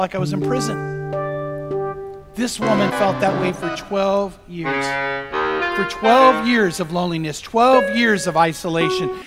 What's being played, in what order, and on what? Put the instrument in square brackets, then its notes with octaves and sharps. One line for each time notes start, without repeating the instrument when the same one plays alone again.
[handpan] D3
G4
D5
G4
[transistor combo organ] C#3 B3 C4 E4 F#4 C5
C4 B4 D5 F#5 G#5
C3 D4
C#3 E3 G3 D4
E4 D#5 F#5
[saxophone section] C#3
D#2
F4
C4
D#3
[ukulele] C#5
F#4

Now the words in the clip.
like I was in prison. This woman felt that way for 12 years for 12 years of loneliness, 12 years of isolation,